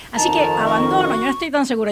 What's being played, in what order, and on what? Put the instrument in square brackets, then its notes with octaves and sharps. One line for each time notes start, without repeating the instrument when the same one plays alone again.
[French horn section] F2 D#3 [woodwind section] A5 [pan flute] A#5
[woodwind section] A#4 [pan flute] C#6
[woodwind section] F#4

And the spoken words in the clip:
Así que abandono, yo no estoy tan segura.